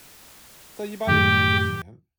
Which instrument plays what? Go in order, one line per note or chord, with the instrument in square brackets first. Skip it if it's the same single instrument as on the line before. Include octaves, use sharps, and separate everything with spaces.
[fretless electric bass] F#2 A2 D#3 [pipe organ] G4